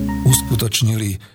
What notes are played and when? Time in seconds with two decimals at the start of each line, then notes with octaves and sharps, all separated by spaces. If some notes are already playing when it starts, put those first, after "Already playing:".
Already playing: C#2 B2 G#3 C#4
0.09 A#5
0.30 A#5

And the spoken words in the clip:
uskutočnili